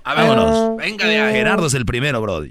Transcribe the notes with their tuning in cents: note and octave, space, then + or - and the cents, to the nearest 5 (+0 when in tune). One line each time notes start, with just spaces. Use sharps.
A3 +35
A3 -35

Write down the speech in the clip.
A ver, Vámonos. Venga de ahí. Gerardo es el primero, Brody.